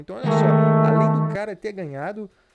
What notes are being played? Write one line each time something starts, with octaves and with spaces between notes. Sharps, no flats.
D#3 G#3 A3 A#4